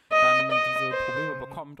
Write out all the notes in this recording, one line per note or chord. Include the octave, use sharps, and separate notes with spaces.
D#5
D#5
C5